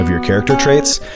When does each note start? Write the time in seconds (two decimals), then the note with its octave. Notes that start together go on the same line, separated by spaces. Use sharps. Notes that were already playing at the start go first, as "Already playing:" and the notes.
Already playing: B3
0.50 C#4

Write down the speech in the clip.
of your character traits,